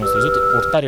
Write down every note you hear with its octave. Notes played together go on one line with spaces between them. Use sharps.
G4 B4 D5 E6
F6
E6
E6
F6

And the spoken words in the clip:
nostri risultati, portare